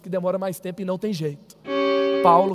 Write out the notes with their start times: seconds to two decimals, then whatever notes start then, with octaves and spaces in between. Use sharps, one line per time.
1.67 C#4 G4